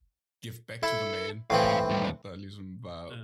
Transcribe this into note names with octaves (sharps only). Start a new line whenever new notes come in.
E4 A4
A2 E3 C4 C#5 F5
D#2 G3